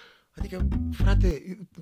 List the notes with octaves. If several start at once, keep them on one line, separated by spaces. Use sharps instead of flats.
C4
C2
E2 B3
G1 G#2